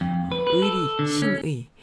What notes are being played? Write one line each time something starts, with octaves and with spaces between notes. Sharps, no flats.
F2
B4
B4
A4
D3
C#4